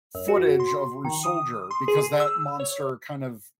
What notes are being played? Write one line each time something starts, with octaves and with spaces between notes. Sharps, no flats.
F#2
F#4
C6
D#3
D#6
C6
G#4
E6
C#5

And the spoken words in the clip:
footage of Ryusoulger because that monster kind of